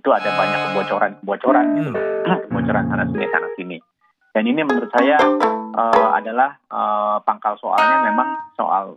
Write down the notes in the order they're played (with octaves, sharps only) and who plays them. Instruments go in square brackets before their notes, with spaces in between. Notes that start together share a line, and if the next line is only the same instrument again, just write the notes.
[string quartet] D3 C5 D#5 F#5 G#5 E6
[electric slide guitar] D4 D#5 E5
G4 A4 D#5
F2 A#2 C#3
G#4 A#4
[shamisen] G#4
C#4
D4 G4 C5
A3 E4 B4
G#3 B4
[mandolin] D#4 F#6 [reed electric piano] A#5 G6